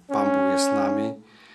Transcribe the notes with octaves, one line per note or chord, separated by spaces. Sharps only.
C#4